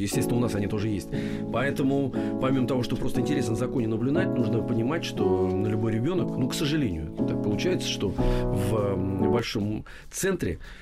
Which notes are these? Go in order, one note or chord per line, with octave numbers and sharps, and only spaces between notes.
E3 A3 C#4 F#4
A2 E3 G#3 C#4 E4
A2 G#3 C#4 E4
A2 F#3 B3 F#4
B2 G#3 C#4 E4
F#3 C#4 F#4
E3 A3 C#4 E4
B2 G#3 C#4 E4
B2 F#3 B3 E4
F#3 A3 D4 F#4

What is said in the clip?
Естественно, у нас они тоже есть. Поэтому, помимо того, что просто интересно в законе наблюдать, нужно понимать, что любой ребенок, ну, к сожалению, так получается, что в большом центре